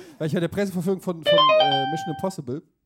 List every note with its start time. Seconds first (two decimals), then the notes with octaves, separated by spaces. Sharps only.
1.27 D5
1.38 C6
1.49 D#5
1.60 G5
1.72 G5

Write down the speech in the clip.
war ich bei der Pressevorführung von, von äh, Mission Impossible